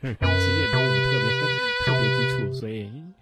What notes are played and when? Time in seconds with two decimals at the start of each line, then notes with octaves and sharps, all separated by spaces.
0.22 F#2 B4
0.73 C3
1.87 C3